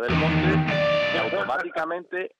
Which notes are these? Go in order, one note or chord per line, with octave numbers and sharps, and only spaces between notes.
E2 D#3
B1 D5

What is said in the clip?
del Monte y automáticamente